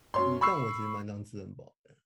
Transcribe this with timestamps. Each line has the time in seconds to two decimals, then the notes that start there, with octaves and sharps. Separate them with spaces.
0.14 F#2 C#5 C6
0.41 B5 C#6 E6 C7